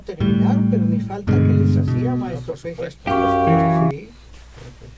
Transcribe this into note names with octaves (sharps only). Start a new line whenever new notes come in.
A2 G3
G2 B2 D3 G#3
B2
F#2 G4 F5 C#6
E3